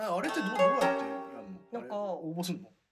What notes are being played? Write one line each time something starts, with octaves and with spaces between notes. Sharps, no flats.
D#3 A3
G#4 C#5
C#4 G4 A#4 E5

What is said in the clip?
え、あれってどう、どうやってやんの？なんか応募すんの？